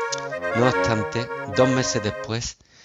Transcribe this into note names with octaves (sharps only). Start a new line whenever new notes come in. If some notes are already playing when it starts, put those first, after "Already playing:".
Already playing: A#4 C#5
C#3
F2 C5 D#5
C5 D#5
D#3 C#5 F5
C5 D#5
F#2 A#4 C#5
D#3
F2
C#3
F#2 C5 D#5
C#3
D#2
C#3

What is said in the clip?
No obstante, dos meses después,